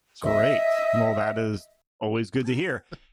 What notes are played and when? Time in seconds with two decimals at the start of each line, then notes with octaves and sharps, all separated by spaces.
0.24 D#5 E5 D#6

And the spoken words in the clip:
So. Great. Well, that is always good to hear.